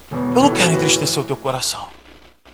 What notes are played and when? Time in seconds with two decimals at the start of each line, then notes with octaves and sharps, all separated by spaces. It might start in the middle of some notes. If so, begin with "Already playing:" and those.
0.11 E1 E2 B2
0.42 A1 A2 E3 A4 C#5
0.52 F#4 B4
0.63 C#4 F#4
0.73 A2 E3 F#4 B4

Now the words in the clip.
eu não quero entristecer o teu coração.